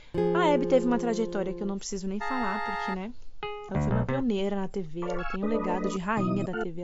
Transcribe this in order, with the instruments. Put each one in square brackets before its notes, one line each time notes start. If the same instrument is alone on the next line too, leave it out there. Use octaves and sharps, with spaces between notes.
[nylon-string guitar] F3 G#4
[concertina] G#4 F5 A5 A#5
[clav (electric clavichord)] G#4
D2
B1
C3
[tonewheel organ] A4 B4 C#5 D5 F5
F5 G#5 C#6 E6
A3 D4 B4 D#5
B2 E3 D#4 D#6
A3 F4 A4 F5 F#5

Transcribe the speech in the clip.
A Abby teve uma trajetória que eu não preciso nem falar, porque, né? Ela foi uma pioneira na TV, ela tem o um legado de rainha da TV